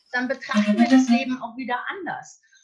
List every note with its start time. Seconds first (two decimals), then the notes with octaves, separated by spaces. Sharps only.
0.53 G#3
0.65 G#3
0.77 A#3
0.90 C4
1.07 A#3